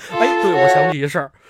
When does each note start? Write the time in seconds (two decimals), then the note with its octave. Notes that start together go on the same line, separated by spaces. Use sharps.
0.11 F4 A4
0.52 F#4 C#5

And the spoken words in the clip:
哎，对，我想起一事儿，